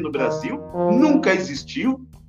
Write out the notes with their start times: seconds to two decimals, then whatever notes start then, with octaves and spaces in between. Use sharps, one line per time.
0.18 D#3
0.74 F3